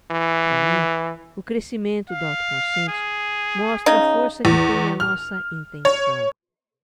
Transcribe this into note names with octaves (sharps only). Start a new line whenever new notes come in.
E3
F5
G#4
C#3 D#4
E2
F6
C#5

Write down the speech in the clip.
Para mim, o crescimento do autoconsciente mostra a força que tem a nossa intenção.